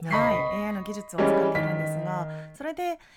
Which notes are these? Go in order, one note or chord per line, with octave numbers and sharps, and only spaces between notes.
D#5 B5 C#6 B6 C7
E3 G3 G#3 C#4
D#3 B6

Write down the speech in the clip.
はい、AI の技術を使っているんですがそれで、